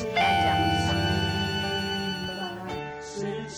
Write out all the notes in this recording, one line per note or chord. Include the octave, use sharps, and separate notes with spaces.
E2 G2 F5 G5 A5 F#6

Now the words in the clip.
来奖赏。